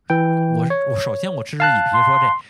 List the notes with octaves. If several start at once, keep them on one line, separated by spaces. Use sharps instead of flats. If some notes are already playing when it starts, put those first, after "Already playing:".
E3 G5
C#5
F5 A5 F#6
C6